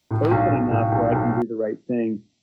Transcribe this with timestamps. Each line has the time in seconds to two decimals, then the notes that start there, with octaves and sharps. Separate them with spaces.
0.11 A2
0.31 B1
0.51 B1
0.71 A2
0.92 B1
1.12 B1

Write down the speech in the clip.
open enough where I can do the right thing,